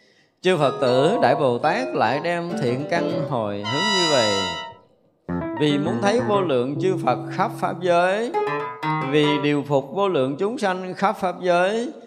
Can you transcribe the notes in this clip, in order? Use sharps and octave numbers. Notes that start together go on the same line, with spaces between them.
A#3 G#4 F#5 D#6
B4 E5 F5 A#5 B5 C#6
F4 D#5
G#4 A#5 C6
G3 A3 F#5
G#2 C3 E5
G3
G#3 D4 A4
G#2 C3 D#3 F#3 D4
G4
E5 F5 A#5 B5
F2
E4
A#5
G3
A#2
B3
A#2
C#3
C#3 E4
G#4
D3
B2
D#3
C4
G3